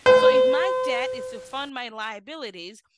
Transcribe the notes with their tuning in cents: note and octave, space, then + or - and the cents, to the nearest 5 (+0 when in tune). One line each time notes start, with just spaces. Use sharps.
C5 -35